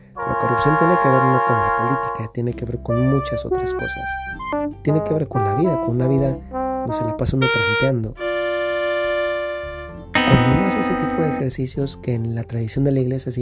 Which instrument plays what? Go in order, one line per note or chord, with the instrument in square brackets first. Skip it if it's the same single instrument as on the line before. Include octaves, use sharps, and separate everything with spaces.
[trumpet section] F4 A#4 C#5 G#5 C6
[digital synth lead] D5
F#4
G5
C6
D4
[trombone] G#3
G4
E4
E3
C4
D#4
[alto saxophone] A#4
[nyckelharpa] F4 D5
[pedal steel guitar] B3 C4 D#4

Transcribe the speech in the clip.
Pero corrupción tiene que ver no con la política, tiene que ver con muchas otras cosas. Tiene que ver con la vida, con una vida donde se la pasa uno trampeando. Cuando uno hace ese tipo de ejercicios que en la tradición de la iglesia se